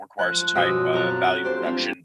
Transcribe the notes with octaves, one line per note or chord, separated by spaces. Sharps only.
F3 F#6
F#2 B2 F3 G4 D#6 E6
F2 F#3 A4 A#5 F#6
D4 G4 C5
C4 D4 F4